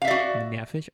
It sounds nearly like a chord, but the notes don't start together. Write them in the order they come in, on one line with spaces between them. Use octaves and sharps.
F5 E5 D5 F#4